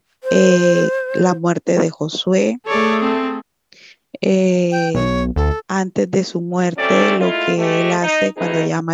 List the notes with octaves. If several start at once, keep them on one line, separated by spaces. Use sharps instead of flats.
C5
A3 G#4 A4 C#5 D5
C4
G5
B1 C#5
D2 A4
F#3 A3 C4 C#4 A4 D5
G#3 A3 E4 F4
G#3 A3 G4
D#4
F2 B2 A3 D#4 G#4 B4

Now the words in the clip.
eh, la muerte de Josué, eh, antes de su muerte, lo que él hace cuando llama